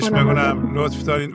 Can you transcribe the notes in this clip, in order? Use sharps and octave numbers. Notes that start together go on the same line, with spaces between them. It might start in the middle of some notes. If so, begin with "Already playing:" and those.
E2 C#3 E3 G#3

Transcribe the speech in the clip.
کنم لطف دارین.